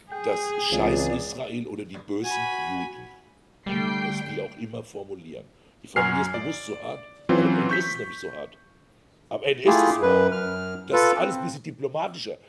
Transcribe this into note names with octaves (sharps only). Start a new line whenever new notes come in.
G#4 G5
C#2 E3 C4 F4 D5
F#4 G#5 B5
D3 G3 A3 G5 C7
F#2 F#4 G#5 F6 C7
D5
E3 F#3 C4 C#4 F4
C#6 G6 B6
A3 E4 F4 G4 G#4
F#2 B4
F#2 F6
F4 A4 B4
C4